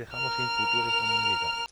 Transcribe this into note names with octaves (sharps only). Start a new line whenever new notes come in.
A#4 F6